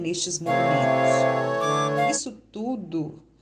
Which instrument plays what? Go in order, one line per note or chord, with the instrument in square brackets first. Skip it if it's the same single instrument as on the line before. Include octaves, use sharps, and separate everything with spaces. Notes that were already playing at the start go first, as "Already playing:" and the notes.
[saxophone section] C3 [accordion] E3 A3 C#5 [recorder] F5
[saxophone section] D3 [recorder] D6
[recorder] F5